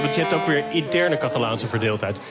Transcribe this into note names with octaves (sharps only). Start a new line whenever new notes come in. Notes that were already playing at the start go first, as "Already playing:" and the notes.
Already playing: A3 F5
G3
A3
F3 D#5
D#3
D#3
D3
G2
A2
A2